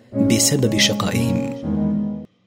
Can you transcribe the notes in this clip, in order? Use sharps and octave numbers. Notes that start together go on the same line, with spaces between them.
A#2 G#3 C#4
C#3 G#3 C#4
B2 A#3 C#4
E2 D#3 G#3 B3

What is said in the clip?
بسبب شقائهم.